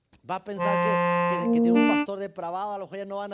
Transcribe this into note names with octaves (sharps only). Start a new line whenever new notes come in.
F3
A#3
D4